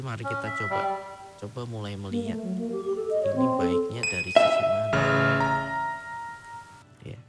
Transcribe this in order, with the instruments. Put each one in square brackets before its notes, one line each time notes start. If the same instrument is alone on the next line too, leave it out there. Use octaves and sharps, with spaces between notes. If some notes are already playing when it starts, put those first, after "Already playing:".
[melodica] C#4
E5
G3
[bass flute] A#3
A3
F#3
A#3
G4
G4
A4
D#5
C#5
C4
A4
[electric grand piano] D#7
[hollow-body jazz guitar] E5
[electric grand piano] A1 C#3 F6
A#5